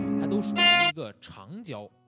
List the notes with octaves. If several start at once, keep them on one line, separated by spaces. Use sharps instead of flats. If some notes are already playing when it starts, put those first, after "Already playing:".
Already playing: A#2 G#3 C#4
F4